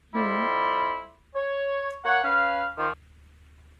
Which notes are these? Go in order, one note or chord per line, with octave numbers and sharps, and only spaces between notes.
F2 G3 E4 B5 C6
C#5
A#3 C#5 F#5
C#4 B4 F5
D#3 F3